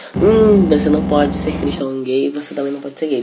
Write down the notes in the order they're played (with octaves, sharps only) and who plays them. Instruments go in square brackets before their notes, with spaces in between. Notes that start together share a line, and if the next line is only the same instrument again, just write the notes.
[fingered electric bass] C2 F2 G3